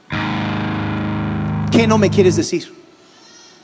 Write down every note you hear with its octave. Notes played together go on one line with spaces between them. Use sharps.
D#2 G#2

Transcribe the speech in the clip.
¿Qué no me quieres decir?